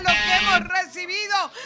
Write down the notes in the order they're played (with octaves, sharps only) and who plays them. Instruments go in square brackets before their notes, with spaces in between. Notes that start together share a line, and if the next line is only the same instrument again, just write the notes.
[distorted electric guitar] G#3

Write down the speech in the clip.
lo que hemos recibido